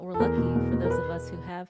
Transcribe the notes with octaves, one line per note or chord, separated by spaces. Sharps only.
A4
E2 A#4
B2
E2
B2
A#4
B4